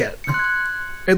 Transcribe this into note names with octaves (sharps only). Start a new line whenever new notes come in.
C#7
C6
F#6
G#6
F#6